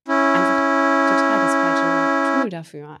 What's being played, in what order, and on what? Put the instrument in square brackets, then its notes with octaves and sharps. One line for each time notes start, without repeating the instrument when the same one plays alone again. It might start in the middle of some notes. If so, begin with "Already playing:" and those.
[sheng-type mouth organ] C#4 E4